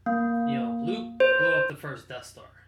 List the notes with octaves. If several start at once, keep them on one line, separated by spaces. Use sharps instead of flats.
A#3
C5